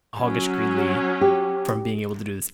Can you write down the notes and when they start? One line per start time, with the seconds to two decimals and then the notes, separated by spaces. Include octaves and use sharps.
0.20 F#3 C#4
1.21 G4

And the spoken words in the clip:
hoggish greedly from being able to do this.